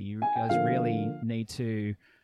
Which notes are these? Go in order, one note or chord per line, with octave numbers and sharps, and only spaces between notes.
G#5
G5
D3 F3 A#3 F5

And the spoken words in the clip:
You guys really need to